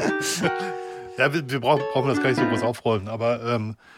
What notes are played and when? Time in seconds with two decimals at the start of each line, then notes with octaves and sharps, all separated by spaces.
0.04 D#4 G4
0.42 F#4 A#4 F#5 G5
1.76 A4 C#5
2.14 D4 F#4
2.37 A3 B3 C4 D#4 F4